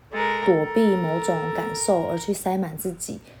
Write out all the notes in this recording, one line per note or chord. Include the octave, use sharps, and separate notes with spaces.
G#3 A4 A#4
A#4